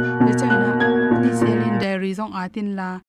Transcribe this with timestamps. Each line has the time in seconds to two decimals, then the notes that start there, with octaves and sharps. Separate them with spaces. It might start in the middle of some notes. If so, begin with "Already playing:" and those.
Already playing: B2 A#3 F#6
0.20 B2
0.50 A#3 F#6
0.80 A#3 G#6
1.11 A#2
1.41 A#2